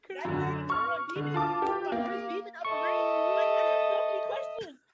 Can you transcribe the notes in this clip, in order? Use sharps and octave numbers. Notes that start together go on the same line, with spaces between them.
F#2 D3
C#6 F6
D3
F4 A5 D6
G4
A#3
A4 D#5 E5 C#6